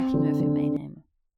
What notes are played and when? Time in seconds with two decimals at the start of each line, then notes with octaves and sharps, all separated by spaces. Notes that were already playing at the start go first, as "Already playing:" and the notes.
Already playing: C4
0.14 D3
0.40 D3